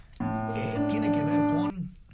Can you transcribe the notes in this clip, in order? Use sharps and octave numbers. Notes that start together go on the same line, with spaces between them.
A2
A#3
D4
D4
D4